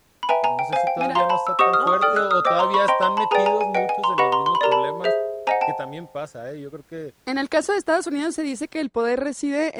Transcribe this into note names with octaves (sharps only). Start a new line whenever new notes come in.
B5
B4 E5 G5 G#5 A#5
G#5 A#5
G5
C5 F5 G#5
G5
G#5
C5 F5 A#5 C6
A5 B5
E6
G4 C5 D#5 F#5 C#6 D#6
D#6 F6
C#6 D#6
A4 D5 G5 D#6 F6
E6 F#6
D#6 F6
C5 D#5 G5 D6 E6
A#5 C6
B5 C#6
C5 D#5 G5 A#5 C6
A#5 C6
A5 B5
G#4 B4 D5 G5 G#5 A#5
G#5 A#5
G#5
B4 D#5 F#5 G5
G#5
A#5 C6
G4 B4 D#5 F#5 B5 C#6
A#5 C6
C6
B5
G4 A#4 D5 A#5
A5 B5
G#4 C5 E5
C5 D#5 F#5 G#5 A#5
G5 A5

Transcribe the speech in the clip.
pues no sé si todavía Mira, no está tan no, fuerte y- o, o todavía están metidos muchos en los mismos problemas que también pasa, ¿eh? Yo creo que En el caso de Estados Unidos se dice que el poder reside